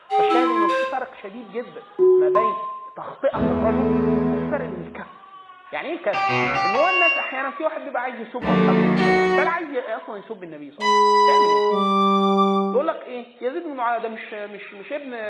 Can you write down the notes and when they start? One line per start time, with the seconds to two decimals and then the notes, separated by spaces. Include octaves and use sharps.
0.11 G#4 G5
0.30 E4 E6
0.45 C6
0.69 C5
1.99 F#4
2.35 C6
3.34 E2 G#3 A3
6.14 G4
6.29 B2
6.43 C#2
6.55 G4
6.75 C#5
8.41 D#2 D3 F#3 A3
8.97 D#4 F#4
10.80 G#3 B5
11.72 G3 D6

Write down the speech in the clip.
فالشاهد إنه في فرق شديد جدا ما بين تخطئة الرجل وفي فرق بين الكف يعني إيه الكف إن هو الناس أحيانا في واحد بيبقى عايز يسب أصحاب النبي صلى الله عليه وسلم. بل عايز أصلا يسب النبي صلى الله عليه وسلم. تعمل إيه؟ يقول لك إيه؟ يزيد بن معاوية ده مش مش مش ابن